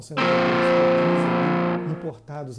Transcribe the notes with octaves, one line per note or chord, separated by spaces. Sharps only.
F3 A#3 C4 C5